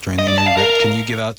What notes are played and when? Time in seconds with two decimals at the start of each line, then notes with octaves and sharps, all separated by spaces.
0.19 D#5
0.28 D5
0.38 A5
0.48 F5
0.57 A#4